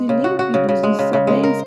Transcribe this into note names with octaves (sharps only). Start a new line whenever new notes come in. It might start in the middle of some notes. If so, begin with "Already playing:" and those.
Already playing: G#3
C#3
F#4
F#4
C#3
C#3
G#3
C#3
C#3
G#3
A#4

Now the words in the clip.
e límpidos, e sabeis